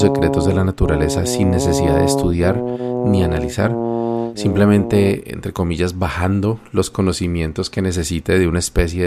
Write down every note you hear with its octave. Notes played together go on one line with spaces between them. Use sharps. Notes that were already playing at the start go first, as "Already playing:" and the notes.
Already playing: C#3
C#3
B2
C#3
B2
B2
A#2
G#2
A#2